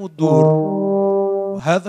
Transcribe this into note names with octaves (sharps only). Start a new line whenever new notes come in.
D#3
G3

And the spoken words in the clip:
وتدور وهذا